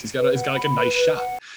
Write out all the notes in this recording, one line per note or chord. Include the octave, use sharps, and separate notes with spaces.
B4
F#5
B5
B4
B4
F#5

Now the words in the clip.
He's got a, he's got like a nice shot.